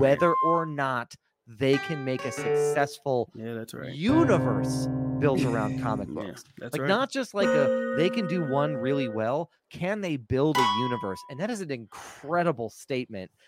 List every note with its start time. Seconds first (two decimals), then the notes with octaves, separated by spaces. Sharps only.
0.18 C6
1.73 G4
2.19 C#5
2.37 D3
4.09 D2 G#2 C3
7.41 A#3 A#4 C5 D#6 F#6 A#6
10.55 B5 C#6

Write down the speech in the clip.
whether or not they can make a successful Yeah, that's right. universe built around comic Yeah, books that's like right. not just like a they can do one really well can they build a universe and that is an incredible statement